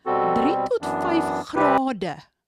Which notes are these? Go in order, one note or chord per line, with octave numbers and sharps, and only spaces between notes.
B2 G3 C4 F#4 A4
F#2 E3 B3 D4
C3 G3 C4 G4 B4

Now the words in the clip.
3 tot 5 grade